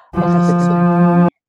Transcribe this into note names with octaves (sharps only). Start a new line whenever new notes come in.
F3